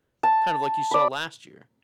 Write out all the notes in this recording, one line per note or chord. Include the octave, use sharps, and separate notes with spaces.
A5
D5 B5